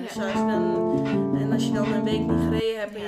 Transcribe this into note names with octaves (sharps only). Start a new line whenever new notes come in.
A3
A3
F3
A3
C#3
G3
C#3
A#3
A3
A3
E2
E2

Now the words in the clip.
Ja. dus als dan, en als je dan een week niet gereden hebt en Ja.